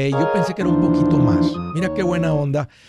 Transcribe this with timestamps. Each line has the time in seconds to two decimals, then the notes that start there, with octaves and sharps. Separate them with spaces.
0.12 G#4 A#4 C#5 D#5 F5 G#5
0.60 D#2 E3 F3 D4 C5
1.54 F2 D#6
1.78 D#2 C#5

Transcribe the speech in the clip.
yo pensé que era un poquito más. Mira qué buena onda,